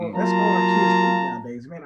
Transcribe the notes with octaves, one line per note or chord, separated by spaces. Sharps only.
F#3 A#3 F4 A5 A#5